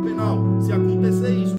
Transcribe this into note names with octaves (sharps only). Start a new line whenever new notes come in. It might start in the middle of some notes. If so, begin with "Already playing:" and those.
Already playing: F#3 C4 E4
A2
F#3
F#3 F#4
F#3
G3